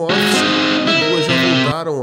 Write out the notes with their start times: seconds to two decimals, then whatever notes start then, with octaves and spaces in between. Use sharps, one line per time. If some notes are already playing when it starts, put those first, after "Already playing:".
0.10 G#3 F#4
0.34 C4 D#4
0.87 E4
1.01 A#4
1.29 C3